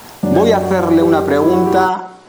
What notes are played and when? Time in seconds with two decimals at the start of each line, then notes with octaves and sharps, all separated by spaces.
0.23 F#2 F#3 D4
0.62 F#4
1.01 G4
1.42 E4
1.53 F#4
1.66 G4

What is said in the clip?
Voy a hacerle una pregunta